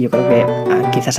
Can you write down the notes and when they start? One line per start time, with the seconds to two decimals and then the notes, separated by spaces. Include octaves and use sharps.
0.12 F#3 D5
0.30 B2 B4
0.47 B2 A4
0.66 B2 F#4
0.83 B2 G4